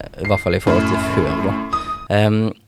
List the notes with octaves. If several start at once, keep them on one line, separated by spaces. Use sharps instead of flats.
C7
F#2 A2
D#6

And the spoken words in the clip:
I hvert fall i forhold til før, da. Um,